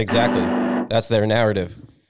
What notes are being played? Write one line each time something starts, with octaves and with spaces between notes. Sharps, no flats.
G2 B2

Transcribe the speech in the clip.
Exactly, that's their narrative.